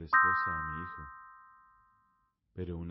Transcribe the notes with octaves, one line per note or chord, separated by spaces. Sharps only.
C6 D#6 E6 G6 A#6